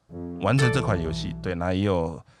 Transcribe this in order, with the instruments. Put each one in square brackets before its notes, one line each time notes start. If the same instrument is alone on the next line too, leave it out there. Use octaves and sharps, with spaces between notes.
[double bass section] F2
[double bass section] B1 E3 [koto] A4 D5